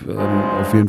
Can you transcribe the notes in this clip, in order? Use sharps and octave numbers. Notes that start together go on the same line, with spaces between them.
A1 G2 G#3 F4 C5